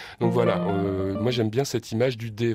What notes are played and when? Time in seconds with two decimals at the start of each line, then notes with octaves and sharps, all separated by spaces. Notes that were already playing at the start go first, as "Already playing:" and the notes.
0.23 F3 A#4
0.38 C5
0.46 D5
0.54 F3 D#5
0.69 F5
0.85 D#2 D#5
1.00 D5
1.15 A3 D5